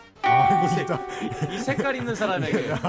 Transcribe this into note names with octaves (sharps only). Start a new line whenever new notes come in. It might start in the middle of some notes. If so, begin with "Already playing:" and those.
F#4 G4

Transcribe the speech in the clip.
아 이거 진짜 이 색깔 있는 사람에게